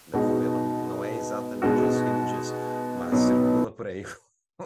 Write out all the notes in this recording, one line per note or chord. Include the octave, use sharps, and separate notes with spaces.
B2 G#3 D#4 F#4
B2 G#3 D#4 F#4
B2 F#3 B3 D#4